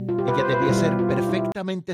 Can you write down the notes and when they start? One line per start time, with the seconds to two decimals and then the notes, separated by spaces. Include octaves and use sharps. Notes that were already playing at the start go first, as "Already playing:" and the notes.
Already playing: B2 G3
0.09 F4
0.18 G4
0.28 B4
0.39 C5
0.53 B4
0.62 F4
0.68 B2 G3 E4
0.78 G4
0.99 F4
1.09 G4
1.18 F4
1.29 E4